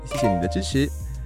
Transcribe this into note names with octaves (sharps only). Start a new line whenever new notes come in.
D5
F4
A#4